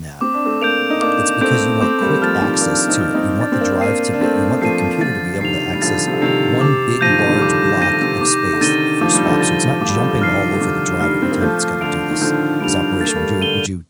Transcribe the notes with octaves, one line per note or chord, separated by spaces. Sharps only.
C4 D6
D4
A3 C4
A#3 D4 G6 D7 F7
D#4
A#3 D4 D6
A3 C4 G6 D7 F7
A3 C4 D6
G3 A#3
F3 A3 F6 A6
D#3 G3
A#3 D4 D6
C4 D#4
F6 A6
C4 D#4
D4 A6
C4
A#3 D4
A#3 D4 C7 D#7
D4
A3 C4 A6
F3 A3 C7 D#7
D3 F3 A6
C3 D#3 C7 F7
G3
D3 F3 A6
C3
D3
C3 D#3 C7 F7
C3 D6
F3 G6 A#6 D#7
D#3
D3
C3 D#3
G3
D3 F3 D6
C3 D#3 G6 A#6 D#7
D3
C3 D#3
C3 D#3 D6
D3
C3 D#3 A6 D#7 G7
F3 D6
G3
D3 F3
D3 A6 D#7 G7
F3 D6
G3
D3 F3
D3
C3 D#3 F6 C7
D3
C3 D#3 D6
D#3 G3 F6 C7
C4
A#3
F3 A3 G6
D3 D7 F7
D#3
D3 F3 G6
D#3 G3 D7 F7
A#3 A6
A3
G3 A#3
D3 D#7 G7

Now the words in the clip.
that it's because you want quick access to it. You want the drive to be, you want the computer to be able to access one big, large block of space for swap. So it's not jumping all over the drive every time it's got to do this this operation. Would you would you